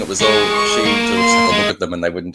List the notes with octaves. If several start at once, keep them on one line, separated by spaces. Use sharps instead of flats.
G#3 C#6
C#6
A#3
C6
G#3